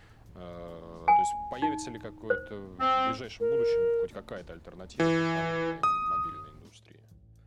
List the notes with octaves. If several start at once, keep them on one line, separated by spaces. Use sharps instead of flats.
G#5
D#4
C5
C4
A#4
E3
D#6